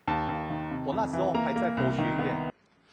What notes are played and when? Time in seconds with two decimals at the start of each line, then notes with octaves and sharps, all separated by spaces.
0.07 D#2 A5
0.29 D#2
0.50 D#3
0.71 C3
0.92 F2
1.13 E3
1.34 A#3 A#5
1.56 A#3
1.77 C2
1.98 D#3
2.19 B3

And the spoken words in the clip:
我那时候还在佛学院，